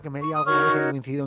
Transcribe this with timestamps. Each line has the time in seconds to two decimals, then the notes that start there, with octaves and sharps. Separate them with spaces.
0.21 C#6
0.33 D#6
0.45 D#4 F#4 A#4 C#5 C#6 F6